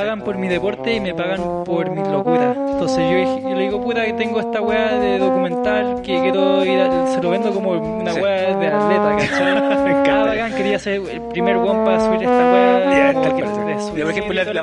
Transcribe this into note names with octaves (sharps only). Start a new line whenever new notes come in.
B2
C3
E3
F3
F#3
G3
B3
C#4
C4
C4
B3
A#3
A#3
B3
C4
B3
C4
C#4
C4
A#3
A3
G3
G#3
C#4
C4
A#3
A#3
A3
B3
C#4
C4
G#3
G#3